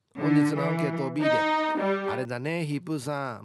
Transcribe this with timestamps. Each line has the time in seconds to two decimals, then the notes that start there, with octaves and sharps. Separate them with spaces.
0.18 D3
0.58 E3
1.22 D#4
1.81 G3